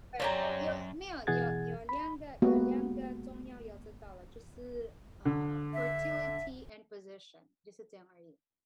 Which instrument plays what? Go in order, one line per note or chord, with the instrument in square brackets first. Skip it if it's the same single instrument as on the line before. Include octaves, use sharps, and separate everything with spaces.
[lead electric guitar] C#2 F#2 [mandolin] C4 G4 A#5 [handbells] C#5 D5
[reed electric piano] B2 E3 G#4 F#5 G#6 A6
B5
[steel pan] G#3 A#3 B3 F#4 G4
[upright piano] D3
[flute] E5